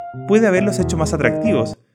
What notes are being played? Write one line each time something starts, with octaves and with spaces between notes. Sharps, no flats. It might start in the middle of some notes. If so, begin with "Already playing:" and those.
Already playing: F5
C3
G3
B2 E5
E2
G#3
D#3 D#5
G#2 D#5